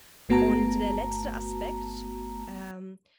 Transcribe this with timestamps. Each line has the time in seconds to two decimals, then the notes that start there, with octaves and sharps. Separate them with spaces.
0.29 G1 A3 B3 F#4 A5 A#5